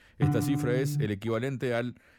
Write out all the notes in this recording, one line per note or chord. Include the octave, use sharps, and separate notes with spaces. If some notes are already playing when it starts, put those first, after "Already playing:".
D3